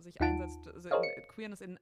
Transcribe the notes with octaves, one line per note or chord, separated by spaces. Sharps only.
D#2 D#4 F4 F#5 A5 D7
G#4 A#4 C5 C#5 D#5 F5
C#7